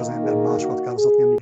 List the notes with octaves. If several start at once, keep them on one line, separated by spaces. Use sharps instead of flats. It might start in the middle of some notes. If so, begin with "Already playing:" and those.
Already playing: D#3 A#3 D#4
G#4
F#4
G#4